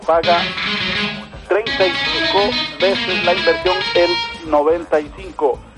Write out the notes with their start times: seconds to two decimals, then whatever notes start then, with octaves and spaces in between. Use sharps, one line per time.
0.24 G#3
0.38 F#3
0.67 G#3
0.81 F#3
0.96 G#3
1.67 C#4
1.81 C#4
1.95 C#4
2.06 D#4
2.14 E4
2.24 D#4
2.38 B3
2.53 D#4
2.81 B3
2.96 A#3
3.10 G#3
3.24 A#3
3.38 E4
3.67 G#4
3.82 A#4
3.96 A#4